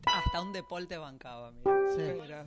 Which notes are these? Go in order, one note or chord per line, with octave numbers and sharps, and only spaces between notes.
B5
G4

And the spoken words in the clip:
hasta un deporte bancaba, mira. Sí. Pero,